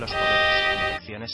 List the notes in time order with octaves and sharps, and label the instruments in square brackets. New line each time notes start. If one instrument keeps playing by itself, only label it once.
[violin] G4 D#5